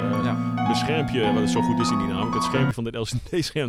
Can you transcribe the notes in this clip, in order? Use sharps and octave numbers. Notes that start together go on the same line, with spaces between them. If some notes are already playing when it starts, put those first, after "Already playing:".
Already playing: A#2 F3 B3 D#6
C#6
F#5
G#5
F#5
F5
F3 B3 G#5
A#5
D#6
C#6
B5
C#6
B5
C#3 F3 B3 F6